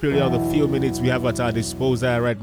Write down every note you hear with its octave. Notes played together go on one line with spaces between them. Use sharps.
B1 E2 D4